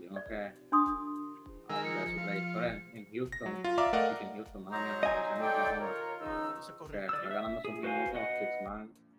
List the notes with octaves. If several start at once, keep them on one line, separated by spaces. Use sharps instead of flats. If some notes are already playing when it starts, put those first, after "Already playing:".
D5
D4 C6 D#6
D#3 G#3 A#4 G#5 E6
F3 C#7
F4
A#6
F#3
F4
D5 E5 F5 A#5 D6
A3 A#4 D5 D#5 F5 F#5
F#3 D#4 C5 C#5 A#5
D#5 G#5
A4 D5 G5
F4 A#4 C#5
C#2 D#3 D#4 E6
D5 E6
E5
G#4
F#4 B4 C5 F5 G#5
B4 D#5 F#5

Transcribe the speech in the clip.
Vimos que ah, de su trayectoria en Houston y que en Houston, mala mía, empezó en Oklahoma, Eso es que correcto. fue ganando sus minutos, Six Man